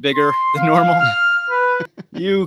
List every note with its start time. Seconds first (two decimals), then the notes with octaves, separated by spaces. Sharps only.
0.15 C6
0.56 F5
1.00 F6
1.50 B4